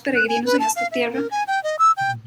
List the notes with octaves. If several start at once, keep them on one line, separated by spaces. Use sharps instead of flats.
F#6
G#5
B4
A5
F5
E5
A#4
G#5
G5
D#5
E6
G5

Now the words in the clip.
peregrinos en esta tierra,